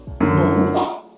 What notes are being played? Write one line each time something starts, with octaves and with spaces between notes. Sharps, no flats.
F#2 D3